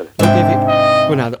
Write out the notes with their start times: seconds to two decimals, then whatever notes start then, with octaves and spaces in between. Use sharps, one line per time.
0.19 G#2 C3 D4 E5 G5
0.69 D#5